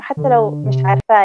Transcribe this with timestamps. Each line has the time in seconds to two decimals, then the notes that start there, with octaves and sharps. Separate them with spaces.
0.17 D3
0.63 C3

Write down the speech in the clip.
حتى لو مش عارفاه